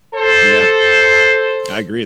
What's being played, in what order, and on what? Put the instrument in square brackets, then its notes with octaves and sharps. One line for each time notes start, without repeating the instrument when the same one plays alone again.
[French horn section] A4 C5